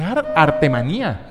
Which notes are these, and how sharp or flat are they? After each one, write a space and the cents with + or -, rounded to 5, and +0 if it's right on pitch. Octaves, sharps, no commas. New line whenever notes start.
C4 +0 D#5 -15